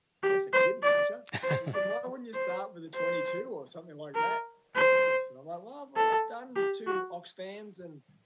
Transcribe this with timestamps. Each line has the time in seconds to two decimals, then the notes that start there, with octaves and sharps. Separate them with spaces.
0.23 G4
0.53 C5
0.83 D5
1.43 C5
1.74 D5
2.34 C5
2.95 C5
4.15 A#4
4.75 C5
5.96 A4
6.56 G4
6.87 F#4